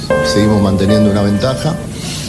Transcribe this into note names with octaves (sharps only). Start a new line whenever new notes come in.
D#2 D3 C5
D5